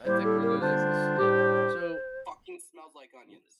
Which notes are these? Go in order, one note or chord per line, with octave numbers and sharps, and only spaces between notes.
A2 G3 A#3 E4 G4 C5
A4
A#4
D3 G3 D4 F4 C5
A2 G3 D4 G4